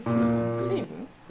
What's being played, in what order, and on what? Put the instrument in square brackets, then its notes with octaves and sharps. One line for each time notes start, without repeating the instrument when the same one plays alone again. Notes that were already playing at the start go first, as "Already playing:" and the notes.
[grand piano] A#2